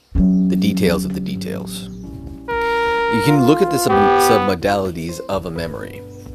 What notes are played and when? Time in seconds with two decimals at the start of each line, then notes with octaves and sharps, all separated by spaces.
0.15 F#3 C#4
2.49 A#4
3.28 F4
3.89 B3 G4